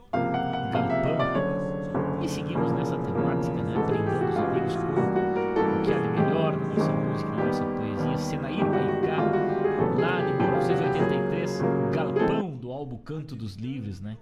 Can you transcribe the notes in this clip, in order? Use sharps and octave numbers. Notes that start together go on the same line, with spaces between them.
C#2 C3 F3 A#3 F5
F#5
F#5
C#2 C3 F3 A#3 F5
E5
D#5
D5
F#1 F#2 D3 C#5
F#1 F#2 D3
E1 E2 C#3 F3 A#3
E1 E2 C#3 F3 A#3
A1 G#2 E3 A4
G#4
G4
F#4
A1 G#2 E3 F4
F#4
F4
A1 G2 E3 G3 A#3 F#4
F#4
A#4
A1 G2 E3 G3 A#3 A4
G#4
G#1 F#2 D#3 G#3 G4
G#1 F#2 D#3 G#3
D#2 D#3 G3 B3 G4
D#2 D#3 G3 B3
G1 G2 D#3 G#3 G4
G4
F#4
F#4
F#4
G1 G2 D#3 G#3 F4
F#4
G4
G#4
F1 E2 C#3 F#3 B3 A4
G#4
G4
F1 E2 C#3 F#3 B3 G4
F4
F#4
G4
C#2 C#3 F#3 A#3 G#4
C#2 C#3 F#3 A#3
G#4
C3 E3 G#3 C4 A4